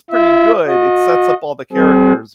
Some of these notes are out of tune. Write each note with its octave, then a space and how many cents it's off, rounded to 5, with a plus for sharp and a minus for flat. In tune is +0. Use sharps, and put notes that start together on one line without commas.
F4 -45 E5 -20
F#4 -40 D#5 +0
G3 -45 C4 +0 G#4 +40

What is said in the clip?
pretty good. It sets up all the characters